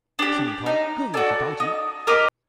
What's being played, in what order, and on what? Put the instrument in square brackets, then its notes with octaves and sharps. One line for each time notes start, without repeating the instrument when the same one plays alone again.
[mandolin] D4 G4
D#4
F#4 A4 D5
D#4
G4 A#4 D#5